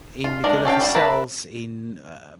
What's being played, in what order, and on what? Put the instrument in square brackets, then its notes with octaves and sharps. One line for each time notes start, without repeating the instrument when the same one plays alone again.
[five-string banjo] F4
G#3 D4 A#4
C#4 A4 F5 G5
G3 F#4
A#4 B4 E5 A5 B5